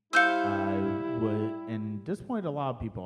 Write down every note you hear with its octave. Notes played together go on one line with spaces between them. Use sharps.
G3 E4 G4 C5 F5 E6 G6 C#7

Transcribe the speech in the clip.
uh, would and disappointed a lot of people.